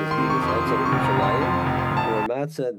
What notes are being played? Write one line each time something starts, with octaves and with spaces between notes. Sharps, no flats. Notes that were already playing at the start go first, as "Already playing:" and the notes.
Already playing: D#3
C6
C3
C#6
F2
C6
C3 C6
C#6
F1
A#5
F1
C6
F2 C6
F1
C6
F1
A5